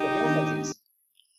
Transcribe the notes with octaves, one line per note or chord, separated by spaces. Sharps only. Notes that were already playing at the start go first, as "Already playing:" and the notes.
Already playing: D#4 G4
D#3 B3 D4